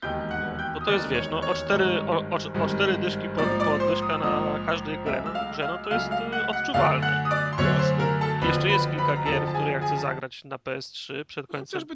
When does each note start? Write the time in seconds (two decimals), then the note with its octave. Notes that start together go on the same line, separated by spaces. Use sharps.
0.02 E1 D#2 D#3 G#3 G5 G6
0.31 F#5 F#6
0.59 G5 G6
0.81 D#6
0.87 E1 D#2 D#3 G#3 D5 D6
1.14 C#5 C#6
1.42 C#5 C#6
1.71 G#1 G2 D#3 G#3
2.54 G#1 G2 D#3 G#3
3.38 A#1 G#2 F3 D5 D6
3.60 D5 D6
3.80 C5 C6
4.02 D#6
4.12 E6
4.23 A#1 G#2 F3 D#5 D#6
5.06 C#2 C#3 F#3 A3 E5 E6
5.26 E6
5.35 F5 F6
5.54 E6
5.62 F5 F6
5.84 E6
5.91 C#2 C#3 F#3 A3 F5 F6
6.11 F5 F6
6.32 F#5 F#6
6.53 F#5 F#6
6.74 F#2 D3 F#3 A3 F5 F6
7.02 F#5 F#6
7.25 D#6
7.31 D5 D6
7.53 C6
7.58 F#2 D3 F#3 A3 C#5 C#6
7.79 C5 C6
8.00 A#4 A#5
8.21 A4 A5
8.42 F#1 F2 D3 F3 B4 B5
8.70 B4 B5
8.98 B4 B5
9.16 A#5
9.25 F#1 F2 D3 F3 A4 A5
9.47 A5
9.54 G#4 G#5
9.81 G#4 G#5
9.98 A5